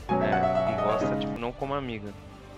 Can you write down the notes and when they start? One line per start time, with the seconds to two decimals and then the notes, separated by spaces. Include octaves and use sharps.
0.09 B2 F#3 C#4 G#5
0.21 E5
0.32 F#5
0.43 E5
0.55 E5
0.67 E5
0.78 D#5
0.89 C#5
1.01 C#3 G#3 D#4 D#5